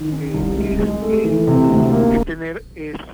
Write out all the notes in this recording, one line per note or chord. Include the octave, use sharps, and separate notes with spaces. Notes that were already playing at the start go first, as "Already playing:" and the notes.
Already playing: D#3
C#4
C2
G#3
G#3
A3
E3
C3
D2
A#3